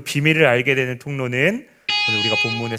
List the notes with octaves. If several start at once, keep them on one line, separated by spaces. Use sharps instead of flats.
G#4